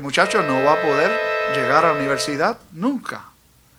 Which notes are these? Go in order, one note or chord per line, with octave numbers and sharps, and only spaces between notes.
A4 B4 C5 D#5 E5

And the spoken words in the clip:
muchacho no va a poder llegar a la universidad nunca.